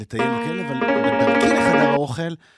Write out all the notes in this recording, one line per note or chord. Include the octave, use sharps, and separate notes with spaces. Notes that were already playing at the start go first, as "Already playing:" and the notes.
A#3
A#3
C#4
A#3
C#4
A#3
C#4
A#3
C#4
A#3
C#4
A#3
C#4
A#3
C#4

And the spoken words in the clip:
לטייל וכאלה, אבל בדרכי לחדר האוכל